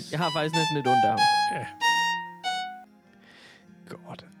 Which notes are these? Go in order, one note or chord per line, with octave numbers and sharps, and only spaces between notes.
B5
A5
G5
G#5
A#5
F#5